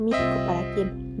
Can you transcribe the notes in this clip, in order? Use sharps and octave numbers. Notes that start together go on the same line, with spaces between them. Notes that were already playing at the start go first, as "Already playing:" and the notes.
C4 D#5 E5